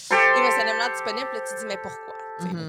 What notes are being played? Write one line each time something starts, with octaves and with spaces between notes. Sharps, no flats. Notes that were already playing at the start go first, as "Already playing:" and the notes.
G4 A4 C5 C6